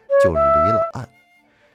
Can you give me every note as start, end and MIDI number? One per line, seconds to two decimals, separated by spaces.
0.09 0.26 73
0.34 0.84 76